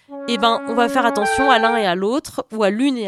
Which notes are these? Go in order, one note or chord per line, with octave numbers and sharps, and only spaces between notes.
C#4
A4 G5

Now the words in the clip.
et ben on va faire attention à l'un et à l'autre ou à l'une et